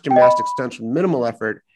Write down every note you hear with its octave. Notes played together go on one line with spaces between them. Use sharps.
G5
D#5
B5